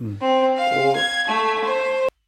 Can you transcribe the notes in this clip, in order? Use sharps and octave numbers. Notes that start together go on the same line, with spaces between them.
C4
F5
G#6
A3
C5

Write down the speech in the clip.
Mm. Och